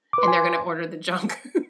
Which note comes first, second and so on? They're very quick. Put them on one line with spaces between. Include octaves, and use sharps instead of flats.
D6 B4 C6 G#5